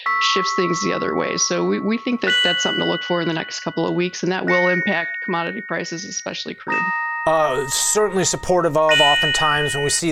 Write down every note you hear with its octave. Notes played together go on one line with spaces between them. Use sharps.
C#6 E6 B6
F#6 B6 F#7
F#6 A#6 C#7
A#5 D#6 A#6 E7
F#6 A#6 D#7 F#7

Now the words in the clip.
shifts things the other way. So we, we think that that's something to look for in the next couple of weeks, and that will impact commodity prices, especially crude. Uh, certainly supportive of oftentimes when we see